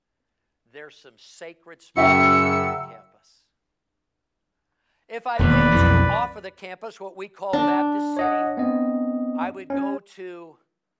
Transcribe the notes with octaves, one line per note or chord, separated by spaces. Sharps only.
F#2 C#3 F#4 E5 G5 E6 C#7
E1 D#2 B2 B4 D5
B1 F2 E3
D4
C#5 D#5 F#5
B3 C4 D#5
C#4